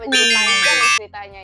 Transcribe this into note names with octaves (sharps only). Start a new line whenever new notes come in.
G6 A6 D7 D#7 F7 G7
C7 D#7 F7
D6 C#7 G7
G6 G#6 B6 D#7
D6 C#7 E7